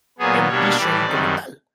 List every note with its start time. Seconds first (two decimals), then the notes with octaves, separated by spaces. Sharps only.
0.18 A#2 F#3 B3 G#4
0.47 B2 G3 A#3 D4 C#5
0.77 A2 E3 G3 D5
1.06 F#2 D#3 G3 C4